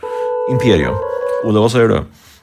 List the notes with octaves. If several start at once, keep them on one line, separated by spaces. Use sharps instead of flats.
A4 B4
A#4 C5
B4 C#5
B4 C#5